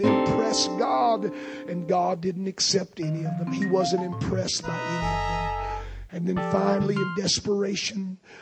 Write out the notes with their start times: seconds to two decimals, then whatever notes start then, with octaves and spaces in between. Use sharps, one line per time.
0.03 C4 D4 D#4 G4 A4
3.03 D#3
3.25 F3
3.47 C4
3.62 A#6
3.80 F5
3.98 A5
4.12 A2
4.31 A#2
4.64 B2 B4 D#5 E5 A#5
5.02 F#1 A4 G#5
6.36 F3 G4 A4 D5
6.80 D3 F3 A3
6.96 C6 F6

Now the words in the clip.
impress God, and God didn't accept any of them. He wasn't impressed by any of them. And then finally, in desperation,